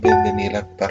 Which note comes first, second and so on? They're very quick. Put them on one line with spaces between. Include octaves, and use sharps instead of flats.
F#4 A5 F#5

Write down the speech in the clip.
vez de nivelar para